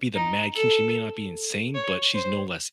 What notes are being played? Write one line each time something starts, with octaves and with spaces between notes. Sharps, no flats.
D#4
A4
C#5
C5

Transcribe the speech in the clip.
be the mad king she may not be insane but she's no less